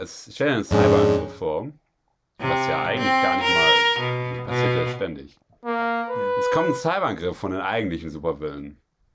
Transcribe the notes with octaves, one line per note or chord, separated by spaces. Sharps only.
F2 G#2 C#4 D4 G#4
C3
C4
A#4
B2
B2
A#3
B4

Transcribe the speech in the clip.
Es stell dir einen Cyberangriff vor, was ja eigentlich gar nicht mal. Das passiert ja ständig. Ja. Jetzt kommt ein Cyberangriff von den eigentlichen Supervillen